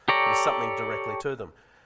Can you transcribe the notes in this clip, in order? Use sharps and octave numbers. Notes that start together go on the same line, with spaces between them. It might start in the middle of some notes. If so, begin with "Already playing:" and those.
G4 A4 C#5 D5 A#5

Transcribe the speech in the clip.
It is something directly to them.